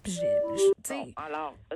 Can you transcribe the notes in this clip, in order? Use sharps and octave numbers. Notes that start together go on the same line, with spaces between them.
D5
E4
G4